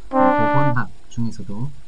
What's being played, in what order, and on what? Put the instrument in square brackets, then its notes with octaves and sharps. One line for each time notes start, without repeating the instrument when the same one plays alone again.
[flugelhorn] C4 [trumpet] D4